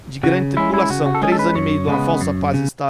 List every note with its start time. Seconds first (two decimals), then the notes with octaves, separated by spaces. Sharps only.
0.23 C#3 F#4
0.57 G#3 C#4 E4
0.74 E4
0.90 C#3 F#4
1.06 F#4
1.15 A4
1.22 G#3 C#4 G#4
1.32 A4
1.39 B4
1.55 F#2 C#5
1.88 C#3 G#3 B3
2.21 F#2
2.54 C#3